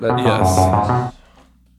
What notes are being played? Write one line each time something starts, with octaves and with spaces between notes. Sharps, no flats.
B2
A2
F#2
F#2
G#2
B2